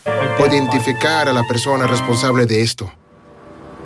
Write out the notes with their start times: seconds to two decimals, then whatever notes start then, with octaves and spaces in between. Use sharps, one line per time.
0.06 A2 F#3 A#3 D5
0.18 C5
0.30 D5
0.50 A5
0.94 A5
1.09 A5
1.24 A5
1.39 A#5
1.83 C3 G3 C4 D#4 C6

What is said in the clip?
o identificar a la persona responsable de esto.